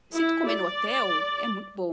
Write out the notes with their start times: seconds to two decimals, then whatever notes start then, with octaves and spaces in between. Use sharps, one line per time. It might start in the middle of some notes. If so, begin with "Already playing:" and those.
0.12 E4
0.46 D5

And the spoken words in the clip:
Se tu comer no hotel, é muito bom.